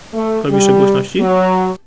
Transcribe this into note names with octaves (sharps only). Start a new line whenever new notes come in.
A3
G3
F#3